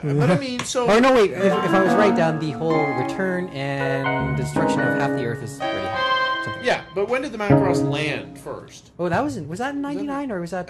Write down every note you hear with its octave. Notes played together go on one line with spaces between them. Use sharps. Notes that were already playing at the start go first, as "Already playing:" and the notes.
B1 D5
B1 A4 F#5 C6
C#2 E4
A#3 B3 C#4 B4
A2 A4
C#3 C#4 D#4 E4 G5 G#5 C6
B4 E5
D#5 F#5 A#5 C6
D2
D#3 G#3 C4 C#4 D#4 B4
C#3 D5 F#6 A#6
E4 C#5 D#5 G5
C5 C6
C#3 D#4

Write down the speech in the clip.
But I mean, so Or no, wait. If, if I was right, down the whole return and the destruction of half the Earth has already happened. Something. like yeah. But when did the Macross land first? Oh, that was in, was that in '99 or was that?